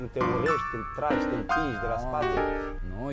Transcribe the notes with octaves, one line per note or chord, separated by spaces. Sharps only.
G2 F3 C6 D6
C#6 D6 E6 F#6 A6
C4 D4 D#4 A#4 B4
F5 F#5 C6 D#6 F6 G6
F#4 G4
D4 G4 A4 A#4 D#5 G#5